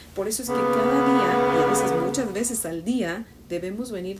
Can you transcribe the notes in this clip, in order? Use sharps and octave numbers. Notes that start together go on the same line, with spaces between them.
C#3 A#3 B3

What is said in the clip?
Por eso es que cada día, y a veces muchas veces al día, debemos venir